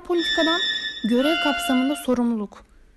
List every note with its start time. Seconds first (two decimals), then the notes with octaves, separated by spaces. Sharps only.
0.15 A6 A#6
1.19 F5 F#6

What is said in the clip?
politikadan görev kapsamında sorumluluk.